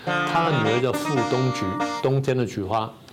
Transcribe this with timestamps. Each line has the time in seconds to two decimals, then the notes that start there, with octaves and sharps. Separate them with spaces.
0.07 D3 F3
0.45 F3
0.49 D#3 G3
0.64 G3 A#3
0.93 D4
1.05 D#4
1.16 A#3 D4
1.80 A#3 D4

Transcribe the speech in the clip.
他的女儿叫傅冬菊，冬天的菊花。